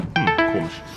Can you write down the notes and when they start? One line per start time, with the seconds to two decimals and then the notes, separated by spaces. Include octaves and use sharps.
0.16 G5
0.27 A4
0.38 E4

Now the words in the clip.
Hm, komisch.